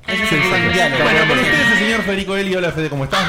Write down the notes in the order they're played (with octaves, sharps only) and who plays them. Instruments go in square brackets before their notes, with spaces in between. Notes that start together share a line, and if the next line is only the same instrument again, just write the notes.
[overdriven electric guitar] A3
A3
A#3
A#3
A#3
E3
F3
G3
F3
G3
A#3
C#4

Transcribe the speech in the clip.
Ellos exacto. un diálogo. Bueno, con ustedes el señor Federico Eli, hola Fede, ¿cómo estás?